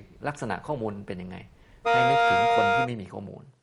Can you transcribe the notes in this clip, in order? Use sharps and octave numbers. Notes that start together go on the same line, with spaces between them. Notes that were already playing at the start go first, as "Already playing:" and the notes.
A#4 F5 D#6